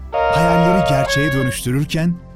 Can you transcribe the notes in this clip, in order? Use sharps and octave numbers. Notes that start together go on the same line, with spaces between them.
A#4 C#5 D#5 F5
C#5